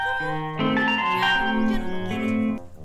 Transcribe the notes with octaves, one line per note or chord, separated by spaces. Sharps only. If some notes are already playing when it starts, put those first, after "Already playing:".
Already playing: G5 A#5
D#3
A3 C4
A5
A#5
F#3 A5 C6
G5 A#5
A3 C4
F#3
A3 C4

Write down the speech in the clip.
kamu? Hujan-hujan begini.